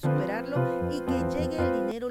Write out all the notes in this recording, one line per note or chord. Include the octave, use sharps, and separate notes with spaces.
D3 F3 C4 F4 B4
C3 F3 C4 F4 B4
F2
F2 F3 C4 F4 B4
E2
E2
F2 F3 C4 F4 B4